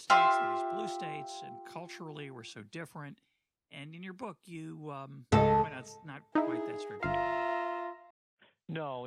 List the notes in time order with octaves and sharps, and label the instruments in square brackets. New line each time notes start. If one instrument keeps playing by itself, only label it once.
[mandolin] F4 G4 E5 C6
[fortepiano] C#2 D#5 [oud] A4
[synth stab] D#4 E4 [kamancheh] G#4
[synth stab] G1 F5 [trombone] F4 [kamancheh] E5 A#5